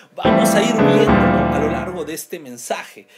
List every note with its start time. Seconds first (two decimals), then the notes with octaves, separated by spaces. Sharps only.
0.25 E3 F3 G3 A3 C4
0.78 C#3 G#3 A3 B3 D4
1.07 D2 A#2 E3 F3 G3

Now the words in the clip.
Vamos a ir viéndolo a lo largo de este mensaje.